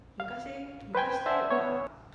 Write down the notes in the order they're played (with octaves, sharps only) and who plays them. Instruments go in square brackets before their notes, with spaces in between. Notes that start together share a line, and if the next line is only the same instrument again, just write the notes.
[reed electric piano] F5
B4 C5 G5 G#5
C5 D5 E5 F#5 G#5 A5
B3 C#5